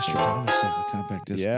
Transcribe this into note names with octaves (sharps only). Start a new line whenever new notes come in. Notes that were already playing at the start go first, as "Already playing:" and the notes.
Already playing: G4
A3 C4
F3 G#4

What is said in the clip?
so well." Nostradamus of the compact disc Yeah.